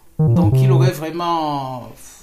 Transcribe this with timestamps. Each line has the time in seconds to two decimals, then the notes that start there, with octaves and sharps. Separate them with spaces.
0.19 D#3
0.27 A#2
0.36 F3
0.44 G#2
0.52 C3